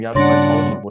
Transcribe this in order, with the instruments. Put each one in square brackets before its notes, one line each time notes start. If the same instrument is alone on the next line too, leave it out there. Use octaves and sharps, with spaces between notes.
[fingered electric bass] G2 C#3 [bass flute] D4 [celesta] C#5 C6 A#6 [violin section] D5 F#5